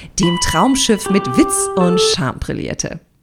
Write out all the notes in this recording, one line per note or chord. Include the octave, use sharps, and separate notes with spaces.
B5
G4
A4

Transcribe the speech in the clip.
dem Traumschiff mit Witz und Charme brillierte.